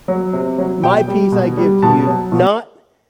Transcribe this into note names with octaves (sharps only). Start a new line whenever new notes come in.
F#3
C3
F#3
B2 G5
G3
B2
G3
B2 A5
F#3
B2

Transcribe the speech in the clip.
My peace I give to you. Not